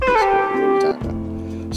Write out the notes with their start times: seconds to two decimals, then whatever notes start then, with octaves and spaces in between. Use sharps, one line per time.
0.01 C5
0.08 B4
0.15 A4
0.22 G4